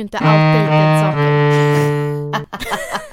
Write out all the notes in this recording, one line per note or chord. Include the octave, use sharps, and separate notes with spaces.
D#3
D#3
D3